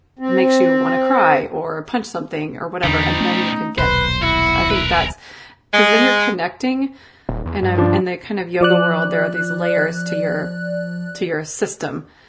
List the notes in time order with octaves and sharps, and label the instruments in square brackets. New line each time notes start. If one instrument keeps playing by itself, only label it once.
[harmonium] C4
[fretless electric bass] E2 D3 [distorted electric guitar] B2 G3 [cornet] D#4
[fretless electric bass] A3 C#4
[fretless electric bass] D#1 B1 [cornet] B4 [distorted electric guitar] C5
[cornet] E4 [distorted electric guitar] F#4
[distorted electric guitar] A#4 B4
[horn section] G#3
[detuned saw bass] D#1
E2
G2
[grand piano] F3 D4
[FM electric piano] F3 D5 F#6